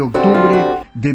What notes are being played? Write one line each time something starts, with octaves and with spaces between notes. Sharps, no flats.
D3 G3 C4 F#4
F4
F#4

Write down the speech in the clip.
octubre de